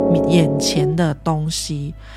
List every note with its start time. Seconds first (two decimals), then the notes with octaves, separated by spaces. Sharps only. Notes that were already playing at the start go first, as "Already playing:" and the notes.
Already playing: G#2 F#3 A3 C#4
0.72 F#4